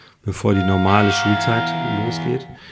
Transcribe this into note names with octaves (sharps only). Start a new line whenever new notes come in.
F5 A#5
F#4 G4
E2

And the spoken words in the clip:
bevor die normale Schulzeit losgeht.